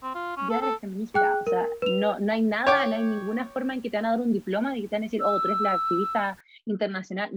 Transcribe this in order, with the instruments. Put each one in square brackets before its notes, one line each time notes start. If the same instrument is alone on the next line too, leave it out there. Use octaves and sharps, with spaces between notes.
[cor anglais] C4
F4
C#4
A4
A4
[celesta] G#4 G5 F#6
A#4
B4 F7
[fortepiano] C#5 G5 D6
[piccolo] E6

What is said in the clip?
ya eres feminista. O sea, no, no hay nada, no hay ninguna forma en que te van a dar un diploma y que te van a decir, oh, tú eres la activista internacional.